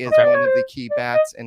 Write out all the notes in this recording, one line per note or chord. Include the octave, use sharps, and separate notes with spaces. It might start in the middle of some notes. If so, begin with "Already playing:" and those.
D#5
D5
C#5
C5
D5
D#5